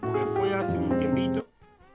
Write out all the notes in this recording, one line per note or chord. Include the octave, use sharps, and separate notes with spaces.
A2 F#4
G#4
A2 G#4
G4
G3 G4
F4
F2
C#4
G#3 C4
C3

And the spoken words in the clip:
porque fue hace un tiempito,